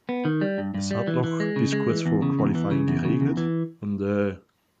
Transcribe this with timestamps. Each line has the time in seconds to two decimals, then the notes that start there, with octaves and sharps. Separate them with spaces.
0.09 B3
0.25 D#3
0.41 G3
0.58 G2
0.74 G2
0.91 G3
1.07 E3
1.24 E3
1.40 G#3
1.56 C#3
1.72 G#3
1.90 E3
2.06 E2
2.22 C#3
2.39 E2
2.55 E3
2.71 C#3
2.88 E2
3.05 C#3
3.21 E2
3.37 E3